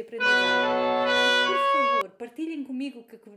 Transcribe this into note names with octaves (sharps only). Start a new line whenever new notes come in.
B2 F#3 B4
A4
B4
C#5